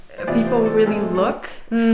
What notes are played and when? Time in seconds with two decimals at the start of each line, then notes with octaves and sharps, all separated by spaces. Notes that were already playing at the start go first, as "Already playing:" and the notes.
0.18 C5
0.27 C3 E3 B3 F4 D5
0.47 C5
0.66 A4
0.86 A2 G#3 C4 A4
1.15 A4